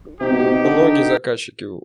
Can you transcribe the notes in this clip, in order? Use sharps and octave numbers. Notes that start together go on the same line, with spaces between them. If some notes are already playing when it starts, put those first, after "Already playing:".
C3 D#4 G4
B2
C3
D3